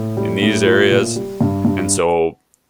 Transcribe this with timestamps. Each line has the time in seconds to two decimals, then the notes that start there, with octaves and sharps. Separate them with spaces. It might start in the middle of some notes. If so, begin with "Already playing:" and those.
Already playing: A2
0.17 G3
0.42 A2
0.67 F4
0.91 A#2
1.16 G3
1.41 G2
1.65 G2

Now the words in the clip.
in these areas. And so